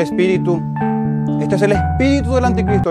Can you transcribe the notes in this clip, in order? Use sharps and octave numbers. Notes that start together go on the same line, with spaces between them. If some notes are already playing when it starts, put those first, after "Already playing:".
Already playing: D4 A5
A3
D3
D3
A5
A3 G5
D3
D4
D3
E2 F#5
E2
E2
F#3
B2 G5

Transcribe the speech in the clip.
espíritu, este es el espíritu del anticristo,